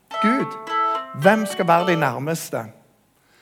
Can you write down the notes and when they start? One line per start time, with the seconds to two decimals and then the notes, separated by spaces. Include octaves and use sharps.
0.11 A4 E5
0.39 A3
0.67 E4 A4
0.95 C4
1.22 G4 D5
1.50 F#4
1.78 A4 D5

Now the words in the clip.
Gud, hvem skal være de nærmeste?